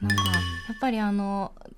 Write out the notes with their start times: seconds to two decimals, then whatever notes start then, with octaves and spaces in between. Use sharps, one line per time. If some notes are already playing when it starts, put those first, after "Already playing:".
0.10 A6
0.18 C#6
0.26 F#7
0.34 A6